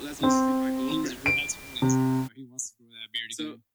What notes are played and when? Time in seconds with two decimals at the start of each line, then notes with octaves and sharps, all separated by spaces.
0.23 C4
1.26 D7
1.82 C3